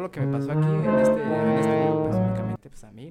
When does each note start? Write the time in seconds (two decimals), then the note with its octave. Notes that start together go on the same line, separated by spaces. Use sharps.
0.18 C#3
0.52 D#3
0.85 D2 A3 D#4 C5
1.26 A2 D#3
2.04 A1 F#3